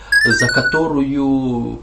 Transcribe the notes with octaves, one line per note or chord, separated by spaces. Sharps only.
G#6
A6
G6
A#6
F#6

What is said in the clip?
за которую